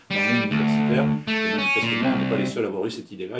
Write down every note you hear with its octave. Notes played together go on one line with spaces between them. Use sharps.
G3
D2
A3
C#4
A#2
C2